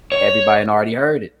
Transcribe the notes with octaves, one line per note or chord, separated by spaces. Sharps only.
C#5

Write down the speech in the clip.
everybody already heard it.